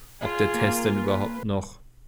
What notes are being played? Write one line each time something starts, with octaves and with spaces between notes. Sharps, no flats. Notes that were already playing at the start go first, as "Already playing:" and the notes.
F4 G#4
A#3
B4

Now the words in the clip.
ob der Test denn überhaupt noch